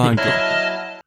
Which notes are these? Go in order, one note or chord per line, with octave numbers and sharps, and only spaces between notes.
F#3 A#3 E4 D#5 A5 F6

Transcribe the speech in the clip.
havde han gjort det.